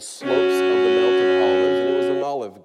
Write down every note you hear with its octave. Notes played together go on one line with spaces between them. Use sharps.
C#4 F#4